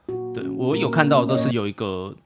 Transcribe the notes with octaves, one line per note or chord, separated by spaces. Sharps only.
A#2 F#4
C#4
A#2 A#4
C#4
D#5
A#2 C#5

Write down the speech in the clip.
对我有看到都是有一个。